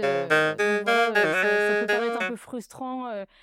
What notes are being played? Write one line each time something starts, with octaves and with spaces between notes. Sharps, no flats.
C#3
D#3
G#3
A#3
G#3
D#3
F#3
G#3
G#3
A#3
F#3